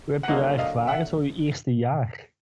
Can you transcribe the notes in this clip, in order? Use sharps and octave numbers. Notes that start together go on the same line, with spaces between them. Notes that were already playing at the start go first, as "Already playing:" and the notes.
F#5
D3 F#3 A#3 D#5 F5
D#5 F5
E5 F#5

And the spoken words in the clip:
Hoe heb je dat ervaren, zo je eerste jaar?